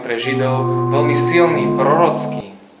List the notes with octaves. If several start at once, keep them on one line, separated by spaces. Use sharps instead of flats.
B2 B3 G4
F4
F4
D3 G#3 B3